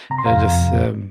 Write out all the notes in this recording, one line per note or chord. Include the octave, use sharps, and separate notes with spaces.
C3 A#5
C6
F2 F5 A#5
F2
C3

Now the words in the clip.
Äh, des, äh,